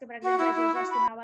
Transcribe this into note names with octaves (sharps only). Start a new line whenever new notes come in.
F#4
E4
E4
F#4
B5